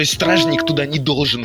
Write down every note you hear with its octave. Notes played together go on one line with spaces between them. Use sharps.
E4